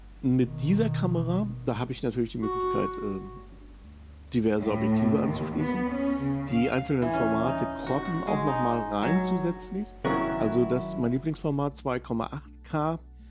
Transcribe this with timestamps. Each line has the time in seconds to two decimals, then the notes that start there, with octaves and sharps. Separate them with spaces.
0.38 B2 D#3
2.43 F#4
4.60 A2
5.22 D#2
5.57 B3
5.91 C#4
6.20 C#3
6.50 F5
7.02 E3
7.13 C#4
7.47 D#4
7.86 F#4
8.05 F#4
8.27 G#3
8.47 D#4
9.02 F#3
10.05 D#3 F#3 C#4 E4 F#4 A#4